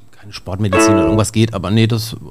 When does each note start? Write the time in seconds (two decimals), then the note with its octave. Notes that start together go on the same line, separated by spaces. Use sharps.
0.73 E4 A4 C#5
1.07 F#1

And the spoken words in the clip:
keine Sportmedizin oder irgendwas geht, aber nee, das.